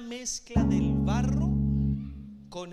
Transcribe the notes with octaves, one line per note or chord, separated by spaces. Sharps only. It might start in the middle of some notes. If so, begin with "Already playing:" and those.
C#2 G#3 A#3 C#4